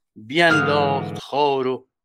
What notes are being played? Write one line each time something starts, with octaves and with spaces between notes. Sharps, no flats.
G#2 D3 E3 F5 D#6 F6 F#6